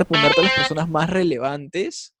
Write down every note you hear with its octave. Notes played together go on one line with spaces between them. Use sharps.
A3
A4
C5
C4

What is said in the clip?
responderte a las personas más relevantes